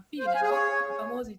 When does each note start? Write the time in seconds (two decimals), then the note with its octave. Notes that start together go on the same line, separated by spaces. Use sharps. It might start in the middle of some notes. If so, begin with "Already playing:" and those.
0.19 C5
0.27 F5
0.35 G#5
0.43 G#4
0.50 C#5